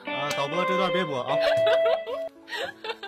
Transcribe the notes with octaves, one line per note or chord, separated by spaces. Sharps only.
D4
C5
E5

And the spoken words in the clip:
啊，导播，这段别播啊。